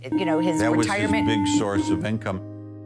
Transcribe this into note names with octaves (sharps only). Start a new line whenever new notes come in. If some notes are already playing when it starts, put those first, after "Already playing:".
D#4
D4
D#4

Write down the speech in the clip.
you know, his that retirement. was his big source of income.